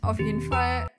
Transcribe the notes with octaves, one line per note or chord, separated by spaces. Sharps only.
F#2
E1 D#3 C4 G4
E2 B4 A#5 E6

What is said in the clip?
auf jeden Fall